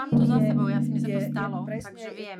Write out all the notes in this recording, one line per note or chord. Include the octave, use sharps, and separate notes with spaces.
D3 G3 A#3 B3 D4